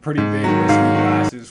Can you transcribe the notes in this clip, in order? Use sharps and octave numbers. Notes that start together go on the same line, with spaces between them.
G#2
D#3 F#3
G#2 F5
D#3 F#3